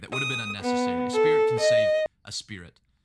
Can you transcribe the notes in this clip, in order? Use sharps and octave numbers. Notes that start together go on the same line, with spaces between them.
D#6
B3
A4
D#5